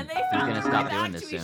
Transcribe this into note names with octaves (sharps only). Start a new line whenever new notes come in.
F#5
C#3
C#3